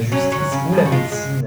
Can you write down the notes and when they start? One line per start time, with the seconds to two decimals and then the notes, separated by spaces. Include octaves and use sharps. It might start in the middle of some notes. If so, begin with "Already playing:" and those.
0.12 F#3 C#4
0.32 F#3
0.52 C#3
0.72 F3
0.85 F#4
0.92 G#3 F4
1.12 G#3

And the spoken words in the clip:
justice ou la médecine,